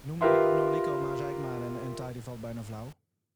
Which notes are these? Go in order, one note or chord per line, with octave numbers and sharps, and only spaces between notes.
F4 G4 A#4 B4 E5 C6